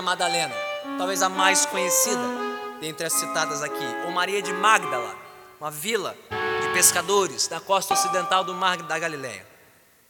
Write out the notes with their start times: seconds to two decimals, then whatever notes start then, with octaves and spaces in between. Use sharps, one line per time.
0.21 G5
0.53 D5
0.83 C#4
1.34 D4
1.74 C5
2.07 B3
2.38 G#4
3.11 C3 A3 C#4 C6 D#6
3.67 C#4 E4 G#4
4.42 C#4 D4 F4 G4 G#4
4.81 F#4 C6 D6
6.32 G#2 G3 F#4 A4 G#5
7.91 D#5 G5 D6